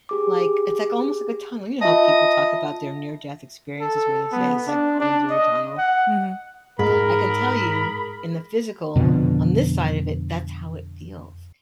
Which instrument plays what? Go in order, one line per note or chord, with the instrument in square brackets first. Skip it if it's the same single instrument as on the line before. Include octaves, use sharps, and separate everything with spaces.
[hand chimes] G4 G#4 D6
[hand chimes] F4 E5 A5 [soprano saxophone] D#5
[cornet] A4
B3
D4
D4
D#5
F#5
[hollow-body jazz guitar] G#2 [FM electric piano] G#4 [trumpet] A#4 [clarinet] B5
[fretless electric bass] F2 B2 D3